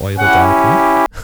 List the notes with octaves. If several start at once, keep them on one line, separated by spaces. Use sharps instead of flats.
C#4 E4 G4 F#5